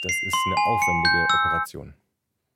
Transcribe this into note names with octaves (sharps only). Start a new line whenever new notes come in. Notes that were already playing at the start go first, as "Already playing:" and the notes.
Already playing: F7
C7
C6
G#5
C#7
G6
E6